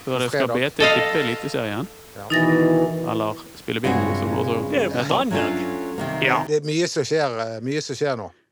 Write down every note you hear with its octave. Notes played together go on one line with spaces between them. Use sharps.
A4 D#5 F5
B2 D#3 E3 D#4 A6 A#6
G2 C#3 G#3 C4 F4 F#4
F#3 A3 C#4 D4 F4
C3 D#3 A#3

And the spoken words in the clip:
Før det skal. BT tippe Eliteserien. Ja. Eller spille bingo, som det også Det er på mandag. Ja. Det er mye som skjer, eh, mye som skjer nå.